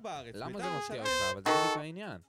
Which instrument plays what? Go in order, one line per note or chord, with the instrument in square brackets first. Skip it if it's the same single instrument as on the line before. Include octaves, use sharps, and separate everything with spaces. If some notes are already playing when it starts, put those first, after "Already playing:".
[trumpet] G#4
C5
[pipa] D#3 F#4 [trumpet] A4